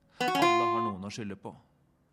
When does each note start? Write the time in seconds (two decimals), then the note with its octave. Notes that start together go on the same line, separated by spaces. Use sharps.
0.20 B3
0.28 F#4
0.35 C#4
0.42 F4